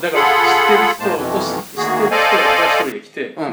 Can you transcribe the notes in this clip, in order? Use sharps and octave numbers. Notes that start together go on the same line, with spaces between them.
F4 G#4 A4 F#5 B5
A2 G#3 A#3 C5 A5
F2 B2 D#3 E3
D2 D#3 A#3 F#4 G#4
A4 C5 D5 D#5 F5 G#5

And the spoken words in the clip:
だから知ってる人とし、知ってる人が一人で来て、うん。